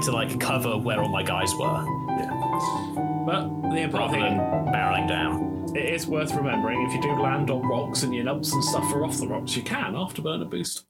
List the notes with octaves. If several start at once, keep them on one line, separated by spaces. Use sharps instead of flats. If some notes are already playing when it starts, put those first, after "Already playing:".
Already playing: D#2 C6
C2
B2
B2
C2
D#2 A5
D#3
D#3 B5
D#2 B5
C2 B5
C3 G5
C2 A5
A5
E3 C6
B5
G2 A5
D#3 F#5
D#3
G2
F#2 G5
D#3
D#3 A5
F#5
F#2
D#5
D#2 E5
F#5
D#3
G5
D#3 A5
D#2 A5
F#2
E3
E3
F#2
C2 G5
C3 A5
C2 B5
E3 B5
A5
C2 G5
B2
B2 B5
C2
G2
D#3
D#3 B5
A5
G2
B5
C2
B2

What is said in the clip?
to like cover where all my guys were, Yeah. But the important rather thing than barreling down. it is worth remembering if you do land on rocks and your nubs and stuff are off the rocks, you can afterburner boost